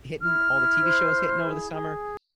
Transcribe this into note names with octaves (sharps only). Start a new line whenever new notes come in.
E4 F6
E4
C5
E4
G#4
G#4